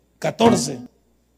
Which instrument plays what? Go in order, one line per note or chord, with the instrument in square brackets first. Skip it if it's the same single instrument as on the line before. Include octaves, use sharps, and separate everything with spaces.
[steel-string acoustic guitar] B2